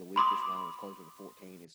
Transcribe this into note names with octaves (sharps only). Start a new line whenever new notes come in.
B5 C6 D6 D#6